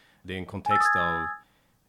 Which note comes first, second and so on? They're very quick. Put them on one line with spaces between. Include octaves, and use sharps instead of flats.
G#5 E6 A6 D#6 G#6